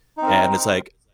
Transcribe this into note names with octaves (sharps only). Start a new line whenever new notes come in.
C4 D#4 A#4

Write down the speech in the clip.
And it's like